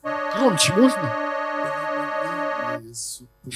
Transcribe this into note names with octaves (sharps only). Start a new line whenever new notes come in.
D4 C#5 D#5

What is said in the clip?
Громче можно? была бы верная супруга.